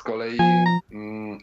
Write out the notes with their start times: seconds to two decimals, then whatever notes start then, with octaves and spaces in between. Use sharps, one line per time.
0.39 F3 G#5
0.65 A#5